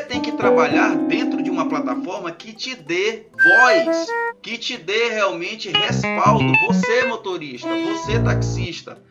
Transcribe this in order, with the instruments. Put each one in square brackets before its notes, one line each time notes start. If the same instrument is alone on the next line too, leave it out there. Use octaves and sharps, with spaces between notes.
[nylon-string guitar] D4 D#4
B3 D4 B4 C#5 G5
C4 C#4 D#4 F4
[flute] G6
E5
E4
A#4
[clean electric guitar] G#4
C2
G#3
C#2
C3
A5
F#3
B4
C5
[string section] E4
A#1